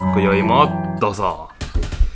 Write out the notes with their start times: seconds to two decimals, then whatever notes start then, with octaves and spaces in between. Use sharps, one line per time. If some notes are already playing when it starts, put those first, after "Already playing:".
Already playing: F#2 B5
0.17 B5
0.42 E3 A5
0.65 G5